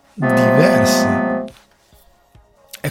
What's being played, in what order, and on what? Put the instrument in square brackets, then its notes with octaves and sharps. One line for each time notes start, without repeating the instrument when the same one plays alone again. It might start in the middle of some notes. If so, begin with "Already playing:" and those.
[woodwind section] C3 F3 F#3 G#3 A3 B3